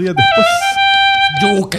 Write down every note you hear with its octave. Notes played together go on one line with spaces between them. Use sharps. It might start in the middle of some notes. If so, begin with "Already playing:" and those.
G5
E5
F5
G5
G5
G5